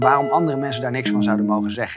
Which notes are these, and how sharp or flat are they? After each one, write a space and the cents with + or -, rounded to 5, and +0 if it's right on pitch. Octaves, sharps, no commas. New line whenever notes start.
G#4 +25 E5 +20
G#3 +0 D#4 -10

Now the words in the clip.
waarom andere mensen daar niks van zouden mogen zeggen.